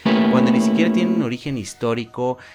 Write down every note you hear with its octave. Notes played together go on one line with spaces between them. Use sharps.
A3 A#3 C#4 E4 G4 B4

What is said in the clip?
Cuando ni siquiera tienen un origen histórico,